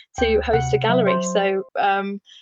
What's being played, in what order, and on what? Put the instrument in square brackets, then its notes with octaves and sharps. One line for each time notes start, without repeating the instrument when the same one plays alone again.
[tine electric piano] D2 [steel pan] G5
[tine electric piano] C3 [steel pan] F#5
[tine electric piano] F#3 [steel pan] E5
[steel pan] C5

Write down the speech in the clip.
to host a gallery. So, um,